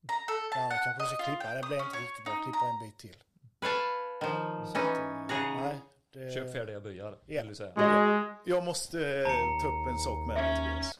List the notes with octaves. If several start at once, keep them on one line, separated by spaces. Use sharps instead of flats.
A#5
A4
A5
F#5
D#5
F4
G5
D#6
C#4
C#5
D#4
A#5
B4 C#5 F5 A5
D#3 F3
E3 C#4 D#4
C#3 G#4 F#5 A#5
G#3 F#4 G#4 D#5
D#2 A5 A#5 C#7
C#4 E5